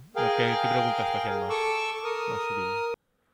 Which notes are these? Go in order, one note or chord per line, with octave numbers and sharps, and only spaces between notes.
G#4 A#4 F5 G5
A4 C#6 D6 E6
A#4 D#6